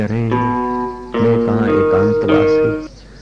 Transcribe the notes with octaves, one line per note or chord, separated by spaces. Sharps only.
B2
A#2
D#3
D#3